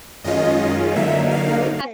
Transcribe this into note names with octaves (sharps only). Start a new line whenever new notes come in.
F#2 D#3 G#3 C#4 F4 D#5
D3 F#3 A#3 D#4 E5
F5